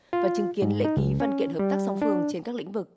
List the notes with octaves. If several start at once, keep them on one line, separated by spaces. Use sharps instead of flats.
F4
G#2
D#4
C#2
C#4
G3
D4